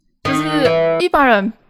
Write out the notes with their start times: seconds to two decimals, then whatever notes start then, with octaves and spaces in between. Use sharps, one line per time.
0.25 D#3
0.65 E3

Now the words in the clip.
就是一般人